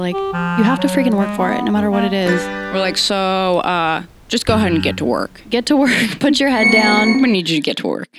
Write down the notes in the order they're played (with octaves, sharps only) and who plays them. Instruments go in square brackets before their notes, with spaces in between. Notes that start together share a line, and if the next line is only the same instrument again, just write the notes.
[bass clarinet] G4
F3
F#3
G#3
B3
F#2
A#3
[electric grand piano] G3 D4 G4 B4 A6
[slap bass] F#2
[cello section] A#3 C4 F#4 [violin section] C#7